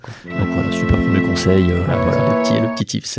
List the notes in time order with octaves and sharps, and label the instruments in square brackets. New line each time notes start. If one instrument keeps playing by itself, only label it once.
[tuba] F2 [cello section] A3 C4 E5
[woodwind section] E3 [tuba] A#3 [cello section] D#4 C#5